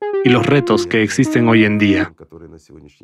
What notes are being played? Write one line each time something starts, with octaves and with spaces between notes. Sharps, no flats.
G#4
G4
F#4
F4
D#4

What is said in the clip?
y los retos que existen hoy en día.